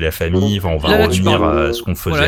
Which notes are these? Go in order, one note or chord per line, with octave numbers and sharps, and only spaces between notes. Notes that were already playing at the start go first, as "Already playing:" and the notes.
F#2
C#3
D#3
C#3
B2
A#2
G#2
A#2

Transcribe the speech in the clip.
la famille, enfin, on va Là, là, tu revenir parles- à ce qu'on faisait Voilà,